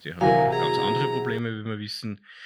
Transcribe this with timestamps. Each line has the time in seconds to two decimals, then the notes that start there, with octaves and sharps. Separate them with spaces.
0.21 C3 E3 F#3 A#4 F5 G#5
0.53 G#4 A#5